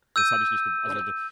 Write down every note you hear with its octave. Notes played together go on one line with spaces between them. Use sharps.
E6 G6 D#7